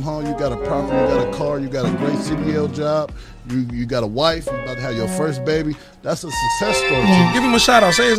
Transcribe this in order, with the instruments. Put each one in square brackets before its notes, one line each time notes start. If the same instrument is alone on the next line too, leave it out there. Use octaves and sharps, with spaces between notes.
[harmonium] A#3
G#4
G3 C#4 F#4 G#4
G3 C#4
F2 B3 C4 D#4 C5 A#5
D2 G2 C#3 B4 G#5
[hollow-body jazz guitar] E3 F#3 C4 D#4 F#4
G3 G#3 C4 C#4 D#4 E4
D3 D#3
F#2 A#3
[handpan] C#5
[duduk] F#3
[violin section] A#5
G4 C5 F5 E6 A6 D7
F4 G4 A4 A5 A#5 D6
E6
B5 D6 G6 A6 B6